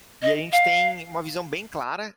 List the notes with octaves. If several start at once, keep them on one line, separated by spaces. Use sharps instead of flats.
D#5
F5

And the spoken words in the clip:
e a gente tem uma visão bem clara.